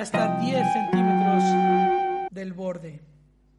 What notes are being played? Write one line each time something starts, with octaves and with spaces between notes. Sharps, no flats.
C2 F3 D#5 G5
G5 G#5
F#3 F#4 G5